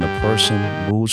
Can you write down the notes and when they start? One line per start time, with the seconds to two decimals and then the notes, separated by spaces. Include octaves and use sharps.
0.01 G2 G4
0.22 G2
0.43 G#3
0.64 D#3